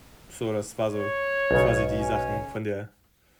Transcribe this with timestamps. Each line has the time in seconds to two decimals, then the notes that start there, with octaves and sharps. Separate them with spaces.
0.90 C#5
1.51 B1 C#3
1.99 C#4